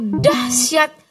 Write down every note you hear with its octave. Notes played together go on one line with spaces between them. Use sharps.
D#4
C3
D#3
E4
B3